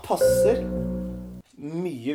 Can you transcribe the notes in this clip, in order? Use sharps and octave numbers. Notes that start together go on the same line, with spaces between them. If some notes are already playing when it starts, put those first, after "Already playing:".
B1 C5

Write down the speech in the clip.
passer mye